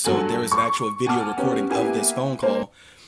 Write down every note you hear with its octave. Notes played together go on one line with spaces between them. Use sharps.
G2 F#3 A4 G#5 F#7
C#6
F#5 G#5 A5 D6 F6
B3 C#4 G4
A#3 B3 E4 G4 E5 G#5
A#3 C5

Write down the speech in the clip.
so there is an actual video recording of this phone call."